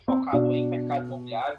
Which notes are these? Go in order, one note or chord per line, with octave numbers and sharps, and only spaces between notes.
C4
B2 D4